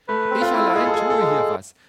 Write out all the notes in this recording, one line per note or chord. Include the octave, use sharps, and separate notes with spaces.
A3 B4
C4
F4
E4
G#3 G#4
A4
G#3 G#4
A4
G#3